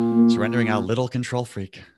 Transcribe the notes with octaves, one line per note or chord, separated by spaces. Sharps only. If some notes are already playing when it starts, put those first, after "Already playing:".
Already playing: A#2
A#3